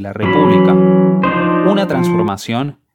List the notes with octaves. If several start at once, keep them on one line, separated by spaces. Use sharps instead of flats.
E3 F#3 C#4 B5
F3 D4 D#4 C5
F3